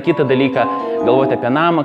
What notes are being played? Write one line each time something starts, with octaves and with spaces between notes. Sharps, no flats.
D5 A5 B5 C#6
C4 B4 C5
C#4 B4 F5 F#5 G#5 C6
A#3 E4 F4 A#4 E5 A5
B3 D#4 F#4 E5 F5 G#5
F#5 G#5